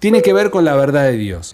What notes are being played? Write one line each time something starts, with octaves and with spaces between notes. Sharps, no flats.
B4